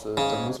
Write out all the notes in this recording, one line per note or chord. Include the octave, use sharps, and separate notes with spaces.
G#2 C#3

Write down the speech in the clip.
Das, äh, da muss